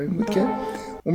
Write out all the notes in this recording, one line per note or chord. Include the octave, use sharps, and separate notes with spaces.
A#4
G#3
A4
C4
A4